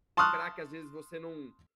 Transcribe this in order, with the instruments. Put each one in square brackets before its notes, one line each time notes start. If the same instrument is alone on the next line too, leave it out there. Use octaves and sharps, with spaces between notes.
[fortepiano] A5 C6 C#6 D#6 F6 F#6